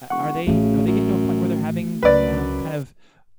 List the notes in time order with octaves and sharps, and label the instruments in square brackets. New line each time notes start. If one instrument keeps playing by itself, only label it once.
[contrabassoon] E1 [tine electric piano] F#5 C#6
[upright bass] A1 E3 [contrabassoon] C#3 [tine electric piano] A3 F#4
[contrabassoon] F#2
[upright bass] C#2 [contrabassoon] F#2 [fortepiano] B4 D5